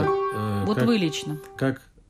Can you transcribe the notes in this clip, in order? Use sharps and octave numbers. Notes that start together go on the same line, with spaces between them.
G4 C#6